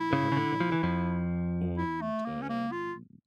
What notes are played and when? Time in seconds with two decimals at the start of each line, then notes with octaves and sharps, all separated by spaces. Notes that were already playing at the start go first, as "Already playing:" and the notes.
Already playing: E4
0.13 C#3
0.32 C#3
0.37 D3
0.60 F3
0.72 E3
0.83 F2 F3
1.78 E4
2.01 A3
2.25 A#3
2.42 C#4
2.49 A#3
2.72 F4